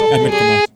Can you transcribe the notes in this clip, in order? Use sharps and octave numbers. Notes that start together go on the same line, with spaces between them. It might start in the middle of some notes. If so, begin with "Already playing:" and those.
Already playing: A4
G#4